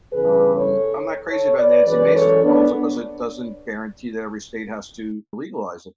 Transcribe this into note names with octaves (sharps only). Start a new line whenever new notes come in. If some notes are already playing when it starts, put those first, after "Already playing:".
E2 C#3 E3 G#4 B4
A4 C#5
A4 C#5
B4 D5
F#2 E3 G#3 B4 D5
A4 C#5
B3 D4